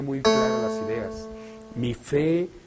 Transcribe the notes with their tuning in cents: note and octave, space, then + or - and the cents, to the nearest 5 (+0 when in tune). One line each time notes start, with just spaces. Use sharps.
A3 +0 C#5 +0